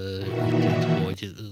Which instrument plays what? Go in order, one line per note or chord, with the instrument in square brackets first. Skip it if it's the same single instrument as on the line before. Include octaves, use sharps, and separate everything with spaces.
[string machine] A#2 D#3 E3 F#4 E5